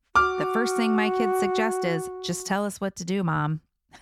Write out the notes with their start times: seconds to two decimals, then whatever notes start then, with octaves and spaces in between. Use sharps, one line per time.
0.15 F#4 D6 F6